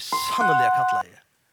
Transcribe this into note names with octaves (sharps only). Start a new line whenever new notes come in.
C6
F#5